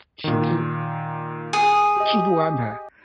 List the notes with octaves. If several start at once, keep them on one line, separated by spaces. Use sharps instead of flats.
A#2 D#3
G#4
G4 D#5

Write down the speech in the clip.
体制制度安排